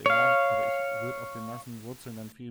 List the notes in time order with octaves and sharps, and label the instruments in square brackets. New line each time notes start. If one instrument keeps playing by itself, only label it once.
[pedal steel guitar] C#5 F5